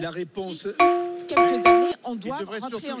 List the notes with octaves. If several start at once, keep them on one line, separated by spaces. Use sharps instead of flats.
F4 F5
F4 F5
F4 F5